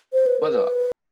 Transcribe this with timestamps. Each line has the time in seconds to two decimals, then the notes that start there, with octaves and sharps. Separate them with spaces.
0.13 C5
0.26 B4
0.40 A#4
0.53 B4